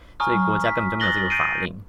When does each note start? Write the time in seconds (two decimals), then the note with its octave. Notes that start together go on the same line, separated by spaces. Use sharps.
0.20 G#5 A#5 C#6 D#6 F6
0.65 B6
1.00 D#6 F#6 A6 A#6 F#7 G7
1.30 G6 A6 C7 D7 D#7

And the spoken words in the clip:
所以国家根本就没有这个法令。